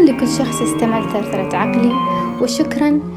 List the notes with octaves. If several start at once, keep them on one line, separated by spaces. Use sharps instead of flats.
A#3 C#4
D3 C#6
F3 A#3 C#4
D3
G3 B3
F3 C6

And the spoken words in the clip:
لكل شخص استمع لثرثرة عقلي وشكرا